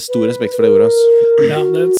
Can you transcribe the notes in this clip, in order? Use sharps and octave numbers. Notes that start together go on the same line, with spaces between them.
B4
A#4
F#4